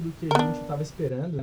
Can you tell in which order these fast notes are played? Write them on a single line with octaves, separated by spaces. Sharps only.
A#4 B3 D4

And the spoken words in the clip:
do que a gente estava esperando.